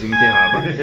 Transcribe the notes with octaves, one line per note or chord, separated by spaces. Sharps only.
G#5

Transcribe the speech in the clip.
eu me enterrava.